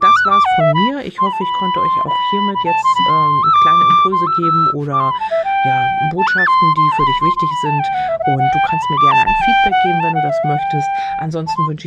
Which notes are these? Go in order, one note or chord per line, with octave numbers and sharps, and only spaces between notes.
D6
F#6
E6
D6
F#5
E5
B5
C6
B5
A5
B5
C6
B5
B5
A5
C6
B5
C6
E6
D6
C6
E6
E6
D6
C6
B5
A5
E5
G5
A5
F#6
A6
C6
C6
A5
C6
B5
C6
C6
B5
A5
G5
F#5
E5
E5
F#5
F#5
G5
A5
B5
D6
A5
A5
G5
F#5
G5
A5
F#5
E5
F#5
G5
A5
C6